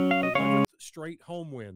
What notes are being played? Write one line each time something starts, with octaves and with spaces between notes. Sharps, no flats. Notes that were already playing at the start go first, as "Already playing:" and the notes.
Already playing: F#3 C#4
F5
D#5
C#3 G#3 C#4 C#5 F5